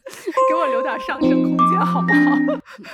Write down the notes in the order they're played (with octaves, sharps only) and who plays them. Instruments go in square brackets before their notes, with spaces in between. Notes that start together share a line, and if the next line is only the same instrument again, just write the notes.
[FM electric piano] C5 [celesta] C6
[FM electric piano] F3 C4 D#4
[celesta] D6
D4 A#6